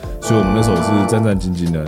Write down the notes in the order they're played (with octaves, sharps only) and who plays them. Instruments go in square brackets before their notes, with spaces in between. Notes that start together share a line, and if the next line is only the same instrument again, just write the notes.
[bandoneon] A#2 E3 A3 D6 F#6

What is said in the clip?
所以我们那时候也是战战兢兢的。